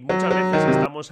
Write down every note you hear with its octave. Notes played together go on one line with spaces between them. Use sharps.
F#3
F#3
D#3
C3